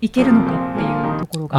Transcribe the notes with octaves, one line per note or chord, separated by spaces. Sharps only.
F2 C3 F3 A#3
A#2 F3 C4
A#2 F3 A#3
D#3 G3 D#4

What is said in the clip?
いけるのかっていうところが。